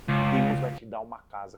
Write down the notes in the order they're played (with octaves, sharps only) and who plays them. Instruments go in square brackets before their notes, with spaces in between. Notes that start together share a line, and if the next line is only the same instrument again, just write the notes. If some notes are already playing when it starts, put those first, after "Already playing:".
[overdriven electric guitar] C#2